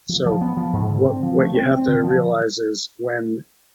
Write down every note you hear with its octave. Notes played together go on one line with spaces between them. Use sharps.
F3
F3
B3
F3
G#2
D3
C4
F3
A3
C4
C4
D3
F3